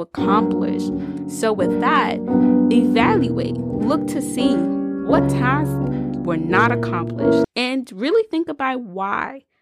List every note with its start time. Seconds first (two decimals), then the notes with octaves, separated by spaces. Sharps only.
0.17 G2 F#3 A#3
0.88 D3 F#3 C#4
1.57 G2 F#3 A#3 D4
2.28 G2 F#3 B3
2.99 E2 B2 A#3
3.69 D3 G3 A#3
4.38 G3 C#4 G4
5.09 C#2 C#3 F#3 C#4
5.79 G3 B3 D4 F#4 B4
6.49 A#2 A#3 E4
7.19 E3 A#3 C#4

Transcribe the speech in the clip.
accomplish. So with that, evaluate, look to see what tasks were not accomplished and really think about why